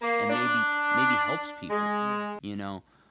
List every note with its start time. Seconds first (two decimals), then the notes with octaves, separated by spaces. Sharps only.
0.02 A#3
0.30 D4
1.70 G#3